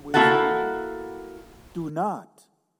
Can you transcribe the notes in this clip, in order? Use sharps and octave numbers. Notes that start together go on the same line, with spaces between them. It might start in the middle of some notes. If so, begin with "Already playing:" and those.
A#3 C4 E4 F#4 A4 F#5